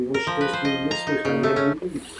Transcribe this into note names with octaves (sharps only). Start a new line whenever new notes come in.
A#4
F3
B4
C5
D#5
A#5
D#4
C#3
A3
C#4